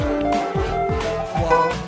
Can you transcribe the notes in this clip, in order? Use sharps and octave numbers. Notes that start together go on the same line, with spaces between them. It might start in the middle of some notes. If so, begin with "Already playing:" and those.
Already playing: D4
G4
F5
G4
G4
F5
A4
E5
G5
G5
B4 B5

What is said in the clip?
我